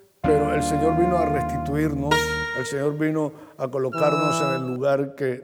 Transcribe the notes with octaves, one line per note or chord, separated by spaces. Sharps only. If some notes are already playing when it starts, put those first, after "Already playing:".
D#2 G3 D4 F4
A#4
E3 E6